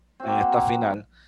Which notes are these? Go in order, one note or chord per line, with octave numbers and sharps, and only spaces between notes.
A#3 C4 F#4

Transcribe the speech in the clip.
en esta final